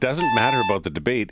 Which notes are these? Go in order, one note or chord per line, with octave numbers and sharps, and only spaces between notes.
A5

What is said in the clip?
doesn't matter about the debate.